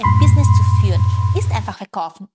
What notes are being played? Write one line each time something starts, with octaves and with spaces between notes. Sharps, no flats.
F#2 A2 B5 C6